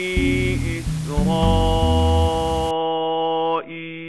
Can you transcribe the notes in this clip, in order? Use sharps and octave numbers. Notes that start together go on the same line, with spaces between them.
E1 C#4
D#3
C#3 F#3
F#1
E2 G3
C2